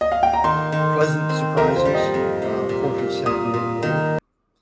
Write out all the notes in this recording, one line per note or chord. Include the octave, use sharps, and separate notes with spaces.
D#5
F5
G5
A#5
D#3 C6
D#3
D#3
C4
F2 A#4
C5
G3
D#5
F2
C3
A#2
A#2
A#2 D#6
A#2
D#3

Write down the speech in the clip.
Pleasant surprises. Uh, unfortunately, Sammy didn't win.